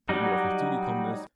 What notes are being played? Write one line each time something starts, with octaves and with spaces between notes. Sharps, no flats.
F#3 G3 D#4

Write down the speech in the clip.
per E-Mail auf mich zugekommen ist.